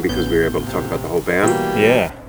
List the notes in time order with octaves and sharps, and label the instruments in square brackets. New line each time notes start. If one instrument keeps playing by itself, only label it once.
[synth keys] A1 B3 G6
[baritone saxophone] C3
[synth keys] B2 E3 A#3 [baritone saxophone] G3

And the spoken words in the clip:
because we were able to talk about the whole band. Yeah.